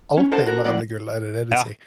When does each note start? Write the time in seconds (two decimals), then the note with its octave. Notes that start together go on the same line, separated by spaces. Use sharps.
0.17 C#4
0.32 A4 A#4 C5 F#5 A5
0.46 F#4 A#4
0.64 F2 A2 A#3 D5 F#5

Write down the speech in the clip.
alltid når jeg blir gull, er det det du Ja, sier?